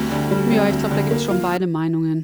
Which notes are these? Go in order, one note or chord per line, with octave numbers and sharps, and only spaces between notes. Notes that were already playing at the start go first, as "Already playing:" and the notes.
Already playing: D2 G3 C4
D3
G3
C4
D2
D3
A#3
F4